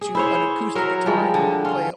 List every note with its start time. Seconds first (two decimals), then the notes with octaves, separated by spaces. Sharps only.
0.01 G#4
0.15 E4 C5 C#5
0.75 F#3 A#4 C#5 E5
1.06 F3 G3 G#3
1.34 D3
1.65 C#4 F4